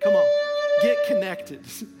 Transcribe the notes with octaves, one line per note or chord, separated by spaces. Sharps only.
D5